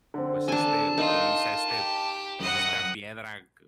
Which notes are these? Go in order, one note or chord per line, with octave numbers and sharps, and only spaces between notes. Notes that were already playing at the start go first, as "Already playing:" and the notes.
D3 C4
D4 A4 G#5 A5
D#4 F4 A#4
G4
F#2 D#5 F#5